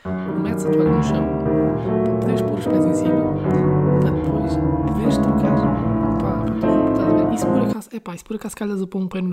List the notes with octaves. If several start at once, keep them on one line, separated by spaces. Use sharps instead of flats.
F#2
D#3 G3 A#3
F#2
D#3 G3 A#3
D2
C3 D#3 G3
D2
C3 D#3 G3
A#2
F#3 A3
A#2
F#3 A3
G2
D#3 G3 B3 D#4
G2
D#3 G3 B3 D#4
G1
F#2 D3 F#3 B3
G1
F#2 D3 F#3 B3
D#2
C#3 E3
D#2
C#3 E3
D2
C#3 E3 G#3 C#4
D2
C#3 E3 G#3 C#4
A#1
A2 E3
A#1
A2 E3
A2
F3 A3 C4 D#4
A2
F3 A3 C4 D#4
C2
A#2 F3 G#3 C4